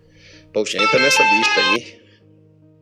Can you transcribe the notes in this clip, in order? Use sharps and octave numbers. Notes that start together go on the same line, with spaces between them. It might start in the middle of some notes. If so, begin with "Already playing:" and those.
A4
C5
A5
G#4
C5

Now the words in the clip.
Poxa, entra nessa lista aí.